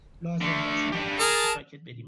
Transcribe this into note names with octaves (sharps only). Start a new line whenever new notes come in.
D3 A3
D4 G4
G#4 A#4 A5